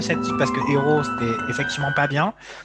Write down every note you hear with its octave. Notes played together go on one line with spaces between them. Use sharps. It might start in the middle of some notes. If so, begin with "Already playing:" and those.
Already playing: A2 G3 B3
E6
D6
C6
B5
F#6
E6
E6
F#6
G6
F#6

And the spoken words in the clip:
sceptique parce que Héros c'était effectivement pas bien.